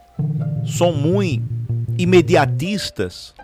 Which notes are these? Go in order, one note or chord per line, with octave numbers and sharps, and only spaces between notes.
A#2 D3 E3
A#2
A#2
A#2
A#2
A#2
A#2
A#2
A#2
A#2
A#2
A#2
B2